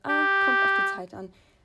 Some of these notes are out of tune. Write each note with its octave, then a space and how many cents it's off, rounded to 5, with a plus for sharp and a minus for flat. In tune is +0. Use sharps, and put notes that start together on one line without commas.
G4 +0